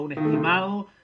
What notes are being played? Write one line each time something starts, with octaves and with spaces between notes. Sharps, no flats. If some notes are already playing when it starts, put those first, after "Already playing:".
D#3
A3
C3